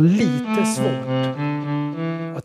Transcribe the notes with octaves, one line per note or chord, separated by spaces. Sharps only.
B3
A3
C3
C3
D3
D3
E3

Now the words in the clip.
lite svårt att